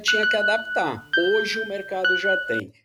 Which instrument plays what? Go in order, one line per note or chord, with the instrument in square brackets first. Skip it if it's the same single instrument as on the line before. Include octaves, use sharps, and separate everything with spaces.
[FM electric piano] F#6
F#6
G6
F#6